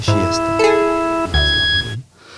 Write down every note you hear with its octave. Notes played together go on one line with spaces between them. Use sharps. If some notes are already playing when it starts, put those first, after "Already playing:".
G#2 E4
G#4 A4
D2 G#6